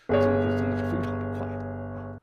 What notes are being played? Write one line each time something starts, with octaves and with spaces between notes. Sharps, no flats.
G1 G#4 C#5